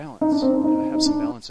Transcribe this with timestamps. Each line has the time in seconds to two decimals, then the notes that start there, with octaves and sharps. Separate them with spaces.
0.21 D#4
0.32 D4
0.42 C4
0.53 D#4
0.64 D#4
0.94 D#4
1.06 D4